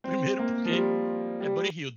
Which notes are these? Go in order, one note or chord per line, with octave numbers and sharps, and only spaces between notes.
C4
A#3
F3
G3
G3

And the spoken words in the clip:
Primeiro porque é Buddy Hield,